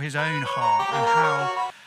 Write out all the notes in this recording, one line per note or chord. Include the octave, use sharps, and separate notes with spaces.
B4
B4
C#5
A#5
G4
A#3
A#4
C#5
F#4
B5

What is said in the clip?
his own heart and how